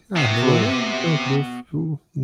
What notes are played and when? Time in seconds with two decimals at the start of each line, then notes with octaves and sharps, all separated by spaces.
0.16 C3 B3 F#4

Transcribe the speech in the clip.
Ah, melhor Foi. ainda, então. Eu, eu,